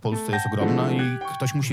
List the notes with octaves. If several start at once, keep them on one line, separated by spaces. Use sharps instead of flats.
A3 A5
F#5 G5 A5 G6 A#6
D3 E3 F3 G#3 A3
G4 F#6 G#6
G5 C#6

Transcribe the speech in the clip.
Polsce jest ogromna i ktoś musi